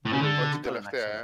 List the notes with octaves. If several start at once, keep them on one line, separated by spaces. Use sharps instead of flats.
A2
C#3
D3